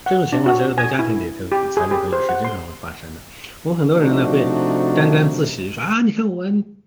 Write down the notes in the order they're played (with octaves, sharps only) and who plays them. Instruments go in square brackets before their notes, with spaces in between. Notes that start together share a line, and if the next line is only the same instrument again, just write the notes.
[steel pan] F#5
D4
F#4
G#5
E4
G4
G#4
G4
C5
F#5
C6
[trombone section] C3 F3 A3 D4 D#4 F#4